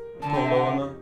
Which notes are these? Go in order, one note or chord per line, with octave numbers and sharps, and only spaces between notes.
D3 A5
G5
E5
F#5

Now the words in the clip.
póló